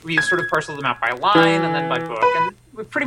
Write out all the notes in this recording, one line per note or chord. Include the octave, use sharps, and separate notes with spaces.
G#6
E3
B4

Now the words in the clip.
We sort of parceled them out by line and then by book, and we pretty